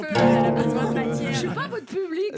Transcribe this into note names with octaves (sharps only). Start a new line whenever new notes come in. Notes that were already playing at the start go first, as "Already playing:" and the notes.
D2 A#2